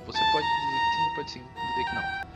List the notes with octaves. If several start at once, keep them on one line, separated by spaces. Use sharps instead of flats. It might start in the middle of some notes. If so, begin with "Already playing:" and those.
A5
A#5
A#5
A#5
G5